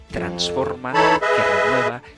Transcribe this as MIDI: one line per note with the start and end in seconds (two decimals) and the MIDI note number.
0.11 0.74 41
0.94 1.16 52
0.94 1.16 63
0.94 1.16 69
0.94 1.16 73
0.94 1.16 81
0.94 1.16 83
1.21 1.88 68
1.21 1.88 71
1.21 1.88 75
1.21 1.88 76